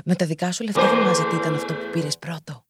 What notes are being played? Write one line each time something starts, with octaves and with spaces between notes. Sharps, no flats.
E2 A3 C5